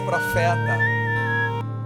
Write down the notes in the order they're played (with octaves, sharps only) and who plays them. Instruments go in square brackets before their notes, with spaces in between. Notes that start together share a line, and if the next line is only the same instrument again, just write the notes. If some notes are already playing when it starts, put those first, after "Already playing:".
Already playing: [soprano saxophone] A#4
[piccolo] F#6
G6
A6
A6
A#6
A6
G#6